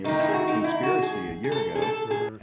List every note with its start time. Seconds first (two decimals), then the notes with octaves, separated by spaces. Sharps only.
0.04 D#3 A3 D#4
0.19 E4
0.29 G#4
0.34 F#4
0.49 D#4
0.64 E4
0.83 F#4
1.02 G#4
1.44 G#4
1.52 A4
1.75 G#4
1.82 A4
2.11 G#4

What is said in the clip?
It was conspiracy a year ago, Mm-hmm.